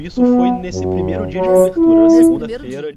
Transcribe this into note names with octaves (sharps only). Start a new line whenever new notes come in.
B3
F#2
F#3
E4